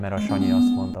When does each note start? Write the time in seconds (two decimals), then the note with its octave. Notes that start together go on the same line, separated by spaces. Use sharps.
0.17 G#3
0.29 C#4
0.41 B3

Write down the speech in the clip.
mert a Sanyi azt mondta,